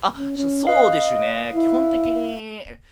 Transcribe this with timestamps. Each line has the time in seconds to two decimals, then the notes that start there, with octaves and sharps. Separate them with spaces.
0.15 C#4
0.38 C#4
0.67 B4 D#5 F5
1.52 E4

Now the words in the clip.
あそそうですね。基本的に